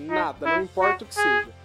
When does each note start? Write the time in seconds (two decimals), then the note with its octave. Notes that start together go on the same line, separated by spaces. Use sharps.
0.10 D#4
0.46 E4
0.81 F#4
1.18 G#4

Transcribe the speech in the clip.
Nada, não importa o que seja.